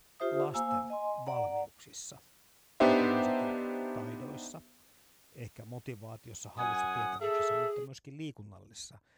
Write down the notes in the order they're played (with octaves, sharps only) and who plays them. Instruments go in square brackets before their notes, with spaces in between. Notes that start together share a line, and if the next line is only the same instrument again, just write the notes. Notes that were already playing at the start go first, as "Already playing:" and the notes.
[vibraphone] F4 G4 C5 E5 D#6
A#3 C5 F5 G#5 A#5 E6
D#5 G#5 C6
D5 F#5 A#5
[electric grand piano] B3 D4 D#4 G4 C5 E5
[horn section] F#2 F#5 G#5 [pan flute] D#6
[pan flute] G#4 [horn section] A4 E5